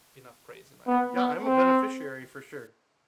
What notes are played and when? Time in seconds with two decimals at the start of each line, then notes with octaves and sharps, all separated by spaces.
0.87 B3
1.16 B3
1.44 C4